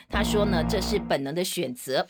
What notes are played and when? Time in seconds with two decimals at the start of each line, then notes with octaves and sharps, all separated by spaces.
0.13 A#1 E3 A#3